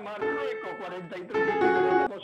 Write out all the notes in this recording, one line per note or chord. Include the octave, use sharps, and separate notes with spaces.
A4
A4
G#4
F#4
G#4
F#4